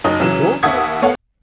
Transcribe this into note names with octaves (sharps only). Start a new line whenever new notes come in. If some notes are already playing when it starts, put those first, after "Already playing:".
F#1 F#3 D#4 C#5 D#6
C#3 E3 F#3 C#4
D#2 E5 F#5 D#6 G#6
B3 A4 C#5 F5 F#5